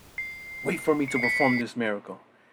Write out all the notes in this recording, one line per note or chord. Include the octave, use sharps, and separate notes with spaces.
C7
C#7
C7
B6 C#7
C7